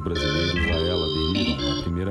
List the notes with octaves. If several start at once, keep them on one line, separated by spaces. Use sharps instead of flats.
D3 F4 G#4 C5 D5
G#1 D2 E3 G3
D#4 G4
A#3 B3 C#4 D#4 D5
C3 D4 F4 C#5